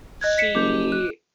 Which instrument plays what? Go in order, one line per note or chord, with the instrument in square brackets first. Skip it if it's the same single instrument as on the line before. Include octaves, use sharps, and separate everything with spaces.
[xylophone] D#5 F#6 G#6
B6 C#7 E7
[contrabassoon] F#1 [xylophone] D6 G6
[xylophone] F#6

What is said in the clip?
she